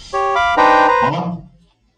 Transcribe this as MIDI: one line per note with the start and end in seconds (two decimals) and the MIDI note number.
0.13 0.35 67
0.13 0.35 73
0.35 0.55 77
0.35 0.55 83
0.35 0.55 86
0.57 0.87 62
0.57 0.87 63
0.57 0.87 71
0.57 0.87 72
0.57 0.87 79
0.57 0.87 82
0.88 1.08 71
0.88 1.08 72
0.88 1.08 82